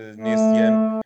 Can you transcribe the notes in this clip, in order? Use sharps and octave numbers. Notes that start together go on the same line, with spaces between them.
A3